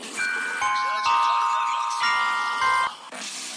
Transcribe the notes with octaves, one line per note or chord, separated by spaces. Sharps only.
F#6 G6 D7
G#5 C6 C#7
A#5 C6 D6 D#6 E7 F7
B5 D6 F6 A#6 C7 F7
B5 C6 G6 C7